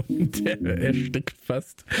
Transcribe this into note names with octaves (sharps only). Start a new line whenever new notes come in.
D#3
G#3 D#4
F2
C#3 F#3 B3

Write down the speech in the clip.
und er erstickt fast.